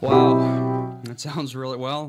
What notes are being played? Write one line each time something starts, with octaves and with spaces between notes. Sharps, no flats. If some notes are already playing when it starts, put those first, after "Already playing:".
B2 F#3 C4 E4 G4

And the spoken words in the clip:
Wow, that sounds really well.